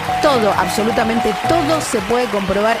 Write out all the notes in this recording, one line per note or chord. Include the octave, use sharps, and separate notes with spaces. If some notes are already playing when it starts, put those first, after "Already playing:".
Already playing: G2 D#3
E5 F#5
F5 G5
E5 F#5
F5 G5
E5 F#5
E2 B2 E5 F#5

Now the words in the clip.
todo, absolutamente todo se puede comprobar.